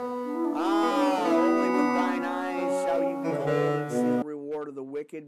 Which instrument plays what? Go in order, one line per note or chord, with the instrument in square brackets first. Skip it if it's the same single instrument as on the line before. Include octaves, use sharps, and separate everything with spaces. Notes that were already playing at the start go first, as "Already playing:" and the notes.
Already playing: [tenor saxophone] B3
[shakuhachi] D4
E4
D4
E4
[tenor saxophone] B3
[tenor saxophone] C#4 [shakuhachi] D4
[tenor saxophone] A3
[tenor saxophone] B3 [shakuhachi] E4
[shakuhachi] D4
C#4
D4
C#4
[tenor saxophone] F#3
E3
D3
C#3
D3
[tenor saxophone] B2 [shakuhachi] B3